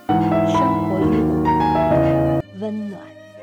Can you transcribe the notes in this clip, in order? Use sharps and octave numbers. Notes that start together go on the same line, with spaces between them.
G#2 E3 F#5
E5
B5
D#2 D#3 F#3
A#5
G#5
E5
E2 C#3 E3 D#5